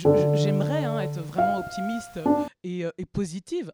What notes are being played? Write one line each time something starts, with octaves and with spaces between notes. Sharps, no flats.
D3
F5
D4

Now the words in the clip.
j'aimerais hein, être vraiment optimiste et, positive.